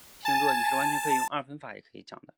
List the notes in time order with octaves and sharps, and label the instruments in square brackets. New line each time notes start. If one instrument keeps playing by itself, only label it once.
[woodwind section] G#5 [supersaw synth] A5